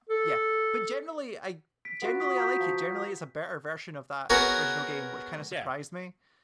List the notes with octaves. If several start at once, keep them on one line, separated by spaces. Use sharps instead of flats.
A4
B6 D7
B3 F4 F#4
C#6 D#6 B6
A#5 G6 B6
F3
B3 F#4 G#4 A#4 C#5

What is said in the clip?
yeah, but generally, I generally I like it. Generally, it's a better version of that original game, which kind of Yeah. surprised me.